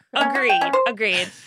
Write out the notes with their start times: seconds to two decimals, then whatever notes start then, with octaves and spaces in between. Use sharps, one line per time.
0.21 C#4
0.35 F#4
0.49 G5
0.61 C#4
0.73 C5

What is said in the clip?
agreed. Agreed.